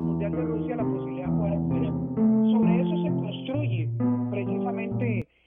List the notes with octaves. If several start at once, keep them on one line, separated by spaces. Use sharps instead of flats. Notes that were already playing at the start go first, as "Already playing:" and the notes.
Already playing: E2
D#3
C3
E2
C3
A3
F3
C3
A#2
B3
G3
A#2